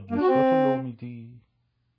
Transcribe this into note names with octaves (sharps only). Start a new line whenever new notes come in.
A#3
D4
F#4
C4